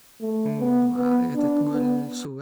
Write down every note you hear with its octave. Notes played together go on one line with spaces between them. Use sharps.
A3
B3
B3
D4
B3